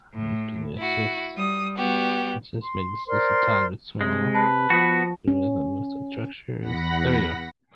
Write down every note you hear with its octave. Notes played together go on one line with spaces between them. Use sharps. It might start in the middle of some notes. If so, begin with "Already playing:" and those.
A2
E4 F#4
G3 D#6
G3 B3 F#4 G4
C6
A#4 C5 D5 C6
C3 G#3
B4 A5
F3 B3 F#4
C#4
E2 F#5 B5 A#6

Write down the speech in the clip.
and let's just let's just make this just a tad bit smaller. Lewis dot structures. There we go.